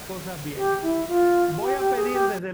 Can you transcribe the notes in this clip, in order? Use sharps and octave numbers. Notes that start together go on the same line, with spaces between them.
G4
E4
F4
G4
G4
G#4
G4